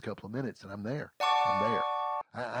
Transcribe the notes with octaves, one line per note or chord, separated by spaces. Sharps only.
D5 F#5 A5 C#6 D6